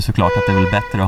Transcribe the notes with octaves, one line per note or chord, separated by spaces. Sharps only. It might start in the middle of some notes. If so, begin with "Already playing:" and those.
B4